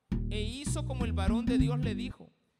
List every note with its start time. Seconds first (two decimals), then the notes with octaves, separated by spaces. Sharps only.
0.12 D#1
0.66 B1
1.01 E2
1.28 A#3
1.47 C4
1.59 D3
1.83 G1